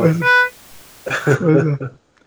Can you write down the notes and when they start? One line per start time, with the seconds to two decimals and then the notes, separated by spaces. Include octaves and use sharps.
0.23 B4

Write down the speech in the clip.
Coisa. Coisa.